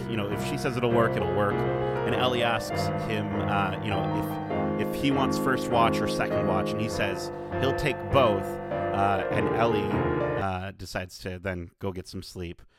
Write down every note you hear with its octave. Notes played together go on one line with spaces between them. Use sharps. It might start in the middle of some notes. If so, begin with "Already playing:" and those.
Already playing: C2 A#2 G3 A#4
C2 A#2 G3
C2 A#2 G3 C5
G#4
C2 A#2 G3 G#4
C5
G#4
A#4
G#1 G2 D#3 C5
D5
G#1 G2 D#3 F5
G#1 G2 D#3
G#1 G2 D#3 G5
A#5
G5
F2 D#3 G#3 C4 F5
F2 D#3 G#3 C4
F2 D#3 G#3 C4
F2 D#3 G#3 C4 D#5
G1 G2 F3
G1 G2 F3
G1 G2 F3
G1 G2 F3 D5
A#4
D5
C5
F1 D#2 D3 F3 A#3 A#4
G#4
G4
G#4
F1 D#2 D3 F3 A#3 A#4
D5